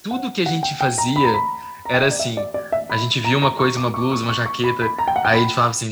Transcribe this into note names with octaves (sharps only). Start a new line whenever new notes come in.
F#5
F#5
G5
G5
A#5
B5
A#5
B5
A#5
G5
E5
D5
E5
D5
D5
E5
B5
A#5
A#5
C#6
D6
C#6
C#6
C#6
C#6
B5
B5
A#5
G5
F#5
G5
B5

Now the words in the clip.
tudo que a gente fazia era assim a gente via uma coisa, uma blusa, uma jaqueta, aí a gente falava assim,